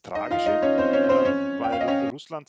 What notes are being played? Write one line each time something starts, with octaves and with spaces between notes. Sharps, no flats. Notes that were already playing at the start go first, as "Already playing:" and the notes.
D#4 D#5
F4 F5
D#4 D#5
C#4 C#5
C4 C5
C#4 C#5
C4 C5
C#4 C#5
G5
F5
D#5
C#4 C#5